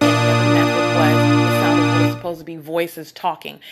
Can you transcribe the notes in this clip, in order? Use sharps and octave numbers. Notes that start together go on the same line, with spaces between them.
A#2 D4 D#6